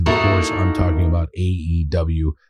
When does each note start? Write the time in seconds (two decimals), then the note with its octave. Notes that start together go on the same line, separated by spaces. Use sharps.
0.06 A#3 D#4 E4 F#4 A4 A#4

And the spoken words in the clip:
And of course, I'm talking about AEW